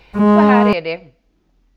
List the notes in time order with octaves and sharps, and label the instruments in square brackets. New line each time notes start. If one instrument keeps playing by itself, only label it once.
[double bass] G#3